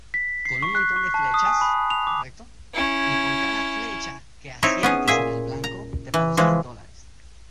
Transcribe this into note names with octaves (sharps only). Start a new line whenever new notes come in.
B6
C7
C#6
F#6
C#6
A5
D#6
G#5
B5
F7
D6
C#4 E4
C4 D#4 E4 C#5
B3 C#4 G#4
A#2 G#4 E5
A#5
E3
E3 F3 G#3